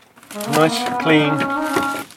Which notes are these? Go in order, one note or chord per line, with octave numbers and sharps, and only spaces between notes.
G#3
A#3
B3
A#3
B3
B3
C#4
D#4
C#4
C#4
C#4
D#4
C#4